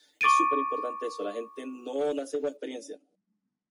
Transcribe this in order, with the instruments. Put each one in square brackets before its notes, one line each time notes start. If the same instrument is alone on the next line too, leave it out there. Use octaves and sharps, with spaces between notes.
[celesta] C#6 D6 A6 D7 D#7